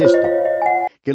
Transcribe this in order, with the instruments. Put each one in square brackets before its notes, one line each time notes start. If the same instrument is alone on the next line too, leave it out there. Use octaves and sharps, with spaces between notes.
[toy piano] F4 C5 C#5
D#5
F5
D#5
G#5
F#5